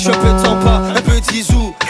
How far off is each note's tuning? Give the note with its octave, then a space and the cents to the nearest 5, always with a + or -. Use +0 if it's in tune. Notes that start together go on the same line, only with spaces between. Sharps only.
F#3 +35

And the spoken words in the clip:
J'suis un peu de Zampa, un peu de Zizou.